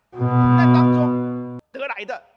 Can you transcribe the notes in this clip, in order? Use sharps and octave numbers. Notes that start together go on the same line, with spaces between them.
B2